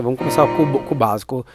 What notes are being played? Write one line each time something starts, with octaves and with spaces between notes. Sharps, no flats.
A#2 G3 C4 D#4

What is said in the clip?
Vamos começar com, com, o básico.